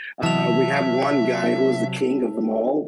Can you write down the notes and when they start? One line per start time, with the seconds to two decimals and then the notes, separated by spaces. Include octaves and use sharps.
0.23 C3 E3 F#3 E5 A5 E6 F7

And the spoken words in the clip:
Uh, we have one guy who is the king of them all.